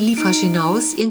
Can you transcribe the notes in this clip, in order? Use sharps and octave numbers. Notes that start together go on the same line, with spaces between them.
D#4 D7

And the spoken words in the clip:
lief rasch hinaus, ihren